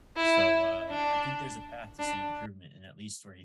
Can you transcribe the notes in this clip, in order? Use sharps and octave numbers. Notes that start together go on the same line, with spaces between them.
E4
D4
D4